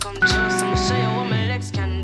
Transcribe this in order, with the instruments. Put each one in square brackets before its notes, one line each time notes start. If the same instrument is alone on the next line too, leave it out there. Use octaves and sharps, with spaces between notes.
[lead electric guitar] B2 G3 [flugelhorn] F#4 [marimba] F#6